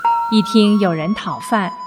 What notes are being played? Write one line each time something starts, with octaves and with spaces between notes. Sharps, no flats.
A#5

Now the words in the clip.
一听有人讨饭，